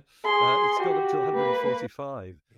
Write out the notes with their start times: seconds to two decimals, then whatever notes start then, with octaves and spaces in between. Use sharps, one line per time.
0.25 G#4 C6
0.79 F#4 G4
1.32 A#3 B4